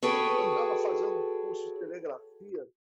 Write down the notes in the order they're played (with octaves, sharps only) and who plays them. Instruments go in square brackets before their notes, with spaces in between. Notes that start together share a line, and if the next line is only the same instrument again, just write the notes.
[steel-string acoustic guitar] F#4 G#4 A4 B4 C#5 G5